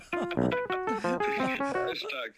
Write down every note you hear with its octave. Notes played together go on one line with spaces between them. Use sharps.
F4
B1
B4
F#4
A4
F3
G#4
C4
C#4
F#4